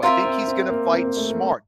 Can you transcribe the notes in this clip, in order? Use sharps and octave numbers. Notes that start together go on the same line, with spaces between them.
C4 F4 A#4 E5
C4
C4
A#3
C4
A#3
A3
A#3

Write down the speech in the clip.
I think he's going to fight smart.